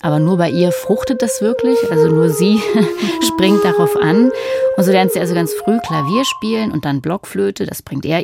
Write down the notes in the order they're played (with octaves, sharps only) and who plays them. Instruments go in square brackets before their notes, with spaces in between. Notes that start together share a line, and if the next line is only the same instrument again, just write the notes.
[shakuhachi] C5
A#4
A#4
G#4
A#4
A#4
G#4
F4
F4
E4
G#4
G#4
A#4
C5
C5
C5
A#4
G#4
G4
G#4
F5
C#6
C6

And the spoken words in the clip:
aber nur bei ihr fruchtet das wirklich, also nur sie springt darauf an. Und so lernt sie also ganz früh Klavier spielen und dann Blockflöte, das bringt er